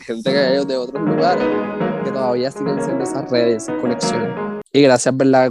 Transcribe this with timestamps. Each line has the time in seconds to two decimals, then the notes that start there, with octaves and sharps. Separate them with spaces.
0.27 F#3 A#3
0.95 G#3
1.07 F#3 A#3
1.18 A#3 C#4
1.29 G#3 B3
1.40 B3 D#4
1.52 G#3 B3
1.63 G#3
1.80 F#3 A#3
1.98 G#3
2.56 G#3
2.66 F#3 A#3
2.77 A#3 C#4
2.89 C#4 E4
3.00 D#4 F#4
3.34 C#4 E4
3.68 B3 D#4
3.85 A#3 C#4
4.03 F#3 A#3
4.37 G#3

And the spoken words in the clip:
gente que hay de otros lugares, que todavía siguen siendo esas redes, esas conexiones. Y gracias, ¿verdad?